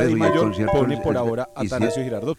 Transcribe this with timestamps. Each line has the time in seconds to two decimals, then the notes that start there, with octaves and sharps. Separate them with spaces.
0.22 F4 F#4 C#5 D5 E5
0.67 D5 G5 B5
1.81 A#4 D#5 E5 A#5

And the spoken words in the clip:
la eso, concierto pone por es- ahora a si- Atanasio Girardot,